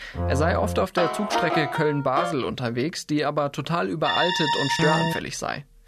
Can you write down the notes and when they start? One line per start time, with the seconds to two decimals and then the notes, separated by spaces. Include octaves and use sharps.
0.15 F2
0.97 G#3 A3 C4 E4 F#4
1.31 A#3 D4 D#4 F4 A#4
1.50 F3 E4 F#5
1.75 A#4
2.17 F4 C#5 D5
4.04 A#5 A6
4.79 E3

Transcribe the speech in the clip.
Er sei oft auf der Zugstrecke Köln-Basel unterwegs, die aber total überaltet und störanfällig sei.